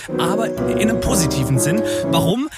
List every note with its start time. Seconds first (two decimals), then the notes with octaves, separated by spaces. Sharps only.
0.08 D#3 F#3 B3 C5
0.32 C#5
0.56 C2 A#2 F#3 B3
1.05 D2 C3 D#3 G3
1.54 G#2 F3 G#3 C#5
2.02 F#2 C#3 E3 A3 C#4